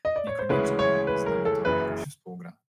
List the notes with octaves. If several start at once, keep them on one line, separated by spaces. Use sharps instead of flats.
D#5
D5
C#5
C5
D2 C#3 E3 G#3 C#4 B4
C#5
B4
A#4
A4
F#1 F#2 C#3 E3 B4